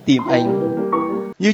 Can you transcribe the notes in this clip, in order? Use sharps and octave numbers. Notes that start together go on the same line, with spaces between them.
C6
E3 G5 A#5
G3 A#3
E3
G3 A#3
E3 A#5 C#6
G3 A#3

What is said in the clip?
tim anh, như